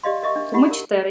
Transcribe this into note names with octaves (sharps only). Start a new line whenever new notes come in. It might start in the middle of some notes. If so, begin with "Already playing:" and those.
G4 D5 D#5 F5 C6
A#4 D#5 E5 C#6 D6
D4
E4 G4 F#5 B5
A#4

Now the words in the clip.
Тому 4.